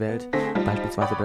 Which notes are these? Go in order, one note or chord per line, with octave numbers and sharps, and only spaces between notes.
B3
D3 A3 C4 G#4 A#6 B6
F3 G3 D#4 F4
C#5 D5 F#5 G5 B5 D#6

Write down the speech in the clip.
Welt, beispielsweise bei